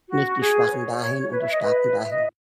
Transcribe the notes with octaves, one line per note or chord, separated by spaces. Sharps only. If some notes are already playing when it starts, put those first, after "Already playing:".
F#4
G#4
B4
C#5
B4
E5
D#5
B4
E5
D#5